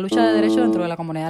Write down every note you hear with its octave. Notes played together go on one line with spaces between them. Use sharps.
A2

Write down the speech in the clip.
lucha de derechos dentro de la comunidad